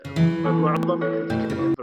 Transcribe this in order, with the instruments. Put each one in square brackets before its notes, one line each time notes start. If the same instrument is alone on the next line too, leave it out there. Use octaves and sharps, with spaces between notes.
[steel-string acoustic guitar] C#3
[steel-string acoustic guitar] E3 [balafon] F#3
[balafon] B3 E4 A4
A3
E4 A4 C#5
[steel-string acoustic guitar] B2 [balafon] A3
[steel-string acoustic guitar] C#3
[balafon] E4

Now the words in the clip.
معظم ال critical